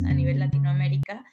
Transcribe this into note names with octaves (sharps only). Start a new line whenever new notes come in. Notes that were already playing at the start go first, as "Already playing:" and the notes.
Already playing: F2 B3 C#4
C#3
C#3